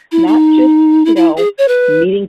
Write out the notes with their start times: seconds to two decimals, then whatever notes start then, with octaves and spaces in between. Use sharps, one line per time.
0.12 E4
0.27 D#4
1.05 E4
1.16 E4
1.37 G#4
1.58 C#5
1.68 B4